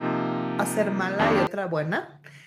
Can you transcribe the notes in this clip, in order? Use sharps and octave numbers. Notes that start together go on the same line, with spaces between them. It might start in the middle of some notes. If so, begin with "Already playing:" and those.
Already playing: C3 F3 A#3 D#4
F2 D#3 A#3 D4 G4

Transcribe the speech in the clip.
a ser mala y otra buena?